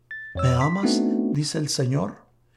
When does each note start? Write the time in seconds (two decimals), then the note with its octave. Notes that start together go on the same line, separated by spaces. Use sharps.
0.11 A6
0.35 F2 C#5 E6
0.59 C6 B6
0.83 A3 B3 C4 D4 D#4 F#4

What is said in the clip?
¿Me amas? Dice el Señor.